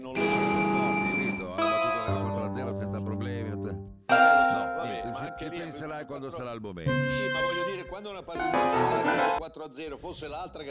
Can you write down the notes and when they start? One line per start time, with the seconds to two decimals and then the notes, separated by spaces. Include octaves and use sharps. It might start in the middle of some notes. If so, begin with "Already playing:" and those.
0.16 G2 B2 E3 G#4 D7
1.58 E4 D#6
2.08 G2
4.09 C4 A#4 F5
6.86 C#3 B3 C5
8.35 F4 F#5
8.54 C4 F4 G#4 B4 D5 G#5
8.73 E2 B2 A4
8.90 A#3 E4 A4
9.04 D4 A4 B4 F5 G5 F#6
9.18 A4 B4 C5 E5 F5 G#5